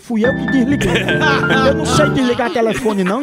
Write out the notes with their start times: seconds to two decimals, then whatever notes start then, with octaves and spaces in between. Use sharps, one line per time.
0.24 C2 C3 E3 G3 A6
0.48 A6
0.66 C2 C3 E3
1.08 F2 D3 F3 A3 G6
1.22 G6
1.43 F6
1.50 F1 E2 E3 A3 G6
1.92 D2 D3 G3 E6
2.02 F6